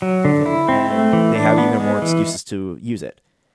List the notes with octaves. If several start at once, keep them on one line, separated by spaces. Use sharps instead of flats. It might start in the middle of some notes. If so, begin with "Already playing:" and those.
F#3
D3
E4
C4
A3
E3
D4
B3
G#3
E3